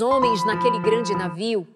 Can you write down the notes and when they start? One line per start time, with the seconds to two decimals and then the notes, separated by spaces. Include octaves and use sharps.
0.11 C6
0.22 F3 B5
0.52 F3
0.84 F3
1.15 F3